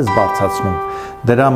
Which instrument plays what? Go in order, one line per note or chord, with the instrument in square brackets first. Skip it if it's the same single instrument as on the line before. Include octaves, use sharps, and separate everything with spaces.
[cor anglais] G4 [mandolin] G5 B5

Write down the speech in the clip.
ես բարձացնում։ Դրա